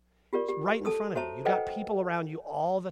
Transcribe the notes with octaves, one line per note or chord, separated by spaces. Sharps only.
F4 G4 A#4 D5
G4
A4 A5 D#6 E6
F#4 C5 C#5 E5 A5 A#5
A4 B4 C5 D#5 F#5 G5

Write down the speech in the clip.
It's right in front of you. You got people around you all the